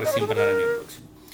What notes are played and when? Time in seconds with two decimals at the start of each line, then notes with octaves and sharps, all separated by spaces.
0.05 D#5
0.12 C#5
0.20 G#4
0.27 A4
0.35 A#4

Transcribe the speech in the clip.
recién para el año próximo.